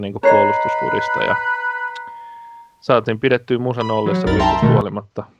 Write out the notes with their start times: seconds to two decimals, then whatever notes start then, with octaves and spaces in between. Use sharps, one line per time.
0.23 B4 C#5 D#5 A#5 C7
3.80 B5
4.06 F#3
4.26 C2 F#2 D#4 A#4 B5 A6
4.39 E5 G5 A5 A#5 C6
4.62 B2 D#3 A3